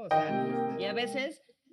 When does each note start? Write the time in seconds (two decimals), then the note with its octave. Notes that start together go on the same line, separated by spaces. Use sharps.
0.11 D#3 D#5 G5
0.30 C3
0.49 A#3
0.69 A#3
0.88 A#3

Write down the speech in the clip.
O sea, y a veces,